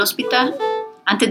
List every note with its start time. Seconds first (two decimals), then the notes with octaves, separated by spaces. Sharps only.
0.22 A4 B4
0.41 B4
0.51 C#5
0.60 A4 B4